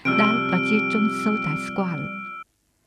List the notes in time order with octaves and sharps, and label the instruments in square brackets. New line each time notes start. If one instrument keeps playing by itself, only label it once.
[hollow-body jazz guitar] C3 F3 G3 [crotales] E6 F6 D7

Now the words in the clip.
ដែលប្រជាជនសូវតែស្គាល់